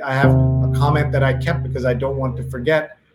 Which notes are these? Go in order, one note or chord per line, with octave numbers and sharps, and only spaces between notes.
D#2 C3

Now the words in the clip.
I have a comment that I kept because I don't want to forget.